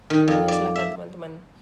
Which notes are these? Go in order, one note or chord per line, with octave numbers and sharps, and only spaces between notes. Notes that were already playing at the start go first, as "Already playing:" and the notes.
D#3
F2
D5
E5